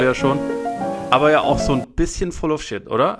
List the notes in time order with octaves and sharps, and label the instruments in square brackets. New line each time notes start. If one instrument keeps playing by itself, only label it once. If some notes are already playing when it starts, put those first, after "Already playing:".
Already playing: [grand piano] A#4
[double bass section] E3 A#3 C#4
[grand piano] A#4
F5
[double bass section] E3 G3 C#4 [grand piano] G5
[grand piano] G5
[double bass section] A2 F3 A3 C#4 [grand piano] F5
[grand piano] E5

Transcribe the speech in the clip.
wir ja schon. Aber ja auch so ein bisschen full of shit, oder?